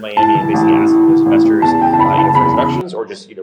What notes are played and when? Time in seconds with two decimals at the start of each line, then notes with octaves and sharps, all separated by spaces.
0.17 A2 A5
0.35 E3
0.54 A1
0.71 A1
0.91 A2
1.08 E3
1.26 A1
1.44 A1
1.62 E2 A5
1.81 C#3 G5
1.93 A5
1.99 F#1 B5
2.18 F#1 A5
2.35 E2 B5
2.54 C#3